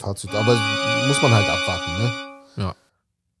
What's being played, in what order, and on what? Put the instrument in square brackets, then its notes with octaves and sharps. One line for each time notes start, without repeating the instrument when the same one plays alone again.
[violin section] C#4 D6 D#6 F#6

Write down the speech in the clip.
Fazit. Aber muss man halt abwarten, ne? Ja.